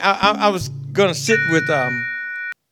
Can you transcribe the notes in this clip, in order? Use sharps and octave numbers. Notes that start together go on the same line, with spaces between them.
G#3 C#4
A2 C#3
F#6 A#6 D7